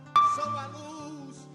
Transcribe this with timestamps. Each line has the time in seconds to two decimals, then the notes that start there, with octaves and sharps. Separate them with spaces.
0.16 D6